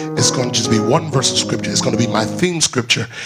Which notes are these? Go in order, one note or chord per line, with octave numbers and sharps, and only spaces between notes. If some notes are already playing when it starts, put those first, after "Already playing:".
Already playing: D#3
A#3 C#4 F4 B4
B2
F#3 C#4 G#4
G#2
F#3 B3 F#4
G#2
F3 A#3
G#2
D#3 A#3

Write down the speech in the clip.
is going to just be one verse of scripture. It's going to be my theme scripture.